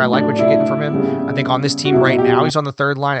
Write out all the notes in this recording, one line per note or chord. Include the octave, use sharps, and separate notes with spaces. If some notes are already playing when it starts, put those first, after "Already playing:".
Already playing: A2 F#3 A3
D4
E4
C#3 G3 B3
F#4
B2 F#3 B3 E4
G4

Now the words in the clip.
I like what you're getting from him. I think on this team right now, he's on the third line.